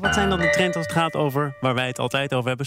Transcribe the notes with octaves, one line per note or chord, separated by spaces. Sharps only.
D#2 F#6 F7
D5 A#6 B6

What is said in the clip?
Wat zijn dan de trends als het gaat over, waar wij het altijd over hebben,